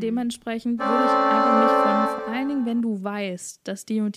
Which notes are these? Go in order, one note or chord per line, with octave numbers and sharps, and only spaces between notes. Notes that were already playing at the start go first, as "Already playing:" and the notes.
A3 C4 C#4 A4 C5 D5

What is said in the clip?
dementsprechend würde ich einfach mich von, vor allen Dingen, wenn du weißt, dass die und